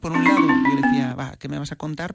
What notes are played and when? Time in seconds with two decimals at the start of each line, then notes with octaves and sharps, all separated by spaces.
0.14 C4 D4
0.26 C#4 D#4
0.37 D4 E4
0.48 C4 D4
0.65 C#4
0.83 B3